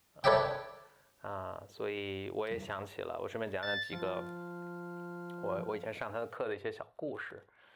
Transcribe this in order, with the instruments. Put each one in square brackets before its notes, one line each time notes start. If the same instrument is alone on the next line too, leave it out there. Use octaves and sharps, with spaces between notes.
[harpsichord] A4 B4 C#5 D5 E5 G5
[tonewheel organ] A6
F3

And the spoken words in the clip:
然后啊，所以我也想起了，我顺便讲讲几个我我以前上他的课的一些小故事。